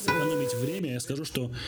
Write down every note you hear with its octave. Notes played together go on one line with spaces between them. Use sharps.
B4